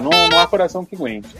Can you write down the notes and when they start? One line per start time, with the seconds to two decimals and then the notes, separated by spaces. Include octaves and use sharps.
0.13 A4
0.31 A#4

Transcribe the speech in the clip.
Não, não há coração que aguente.